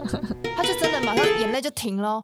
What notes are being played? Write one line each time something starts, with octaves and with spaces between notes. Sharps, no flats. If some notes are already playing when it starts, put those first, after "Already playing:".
Already playing: B2
A#4
B4
A#4
A#4
G#4
A4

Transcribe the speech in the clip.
他就真的马上眼泪就停了。